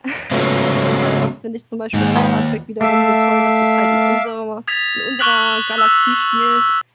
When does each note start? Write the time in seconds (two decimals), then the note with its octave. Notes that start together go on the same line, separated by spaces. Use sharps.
0.31 G#2 C#3 F3 F#3 A3 B3
1.93 D#2 G#2
2.16 F3 G3 B3
2.81 A3 E5 F5 D6
4.67 D#6 G#6 A6 B6 F7
5.19 C#6 D6 F6 F#6 B6 F#7
5.78 E6